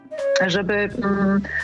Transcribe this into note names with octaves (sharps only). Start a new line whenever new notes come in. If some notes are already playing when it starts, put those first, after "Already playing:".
D#5
C#5